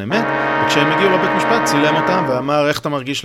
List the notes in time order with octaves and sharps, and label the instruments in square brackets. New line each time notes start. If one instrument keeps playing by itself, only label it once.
[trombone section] D2 C#3 A#3 D#4